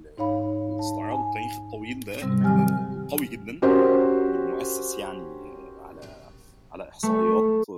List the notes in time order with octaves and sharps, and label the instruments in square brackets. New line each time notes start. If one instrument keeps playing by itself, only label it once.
[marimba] G#2 D#4 C#5 F5 B5
A5
G#5
G#2 C3 G3 C4
D#3 F3 F#3 G4 G#5 F6
[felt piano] C#4 F#4 G4 A#4 C5
[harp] A3